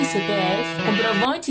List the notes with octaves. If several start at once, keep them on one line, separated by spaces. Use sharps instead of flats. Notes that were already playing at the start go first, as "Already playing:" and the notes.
Already playing: E3
F#3
E3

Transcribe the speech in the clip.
e CPF, comprovante